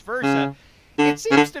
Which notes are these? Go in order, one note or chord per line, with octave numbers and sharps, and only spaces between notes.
C#3
D3
C#3
D3